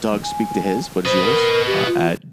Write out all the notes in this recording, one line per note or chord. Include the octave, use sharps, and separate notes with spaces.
G#5
B4 C5 D#5
A#4
G4
F4